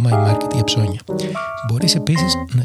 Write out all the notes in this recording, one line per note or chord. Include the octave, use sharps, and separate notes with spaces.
D#4 G4 G#4 E5 F5
A3 D4 D#4 G#4
D#3 F#3 G3
E5 C#6 D6 F6
G#3 D4
E2 C4 C#5 C6 A#6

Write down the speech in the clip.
My Market για ψώνια. Μπορείς επίσης να